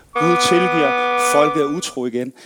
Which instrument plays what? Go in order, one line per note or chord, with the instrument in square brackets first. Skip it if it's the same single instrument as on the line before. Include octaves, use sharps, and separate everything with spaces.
[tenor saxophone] B3 [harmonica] D6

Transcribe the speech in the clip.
Gud tilgiver, folket er utro igen.